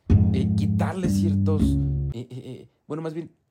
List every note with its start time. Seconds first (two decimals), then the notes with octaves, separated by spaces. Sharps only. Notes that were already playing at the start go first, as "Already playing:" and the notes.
0.10 F2 G#2
1.04 E2 G2
1.59 C#2 C#3